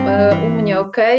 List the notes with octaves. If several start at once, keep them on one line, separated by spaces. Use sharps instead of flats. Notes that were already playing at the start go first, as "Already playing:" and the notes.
Already playing: G2 C4
E3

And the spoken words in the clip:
E, u mnie ok.